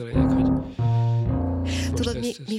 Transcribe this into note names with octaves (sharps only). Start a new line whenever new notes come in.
D1 G#1 F#2 C4
A#2
A#1 F2